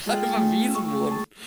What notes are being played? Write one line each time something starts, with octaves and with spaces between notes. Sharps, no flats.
G#3 F4 G#4 A4 G5
A3
C#6 E6
G#4 A5